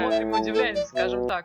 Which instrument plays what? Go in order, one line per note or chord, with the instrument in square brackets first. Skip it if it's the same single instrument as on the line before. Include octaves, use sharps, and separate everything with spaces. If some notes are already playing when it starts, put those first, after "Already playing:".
Already playing: [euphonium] A2
[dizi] E5
A5
A4
D5
[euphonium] B2 [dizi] E5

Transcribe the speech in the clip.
Смотрим и удивляемся, скажем так.